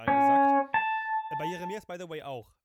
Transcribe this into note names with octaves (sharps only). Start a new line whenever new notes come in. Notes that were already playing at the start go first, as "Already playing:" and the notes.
C#4
A5